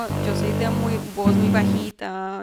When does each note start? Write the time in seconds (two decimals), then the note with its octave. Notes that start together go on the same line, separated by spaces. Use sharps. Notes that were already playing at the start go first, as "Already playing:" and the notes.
0.10 G1
1.25 G2 A#2 G3